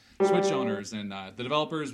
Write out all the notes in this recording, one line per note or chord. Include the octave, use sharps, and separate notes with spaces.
G3